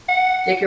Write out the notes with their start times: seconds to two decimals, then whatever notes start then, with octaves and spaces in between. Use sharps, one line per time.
0.09 F#5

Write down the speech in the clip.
J.K.